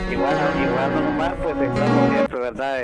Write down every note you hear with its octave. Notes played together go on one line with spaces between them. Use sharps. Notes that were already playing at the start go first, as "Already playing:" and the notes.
Already playing: F#3
C#4
D#3
E3 C#4
B2
C#4
C#4
C#4
B2
G#3
A#3 C#4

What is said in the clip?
Igual, a- igual don Omar, pues estamos siempre, ¿verdad?